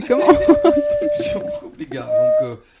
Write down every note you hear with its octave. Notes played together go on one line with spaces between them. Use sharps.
D5
D#5